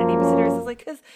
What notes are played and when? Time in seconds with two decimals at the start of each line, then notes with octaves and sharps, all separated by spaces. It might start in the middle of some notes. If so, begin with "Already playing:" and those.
Already playing: F#2 F3 A#3
0.19 C#4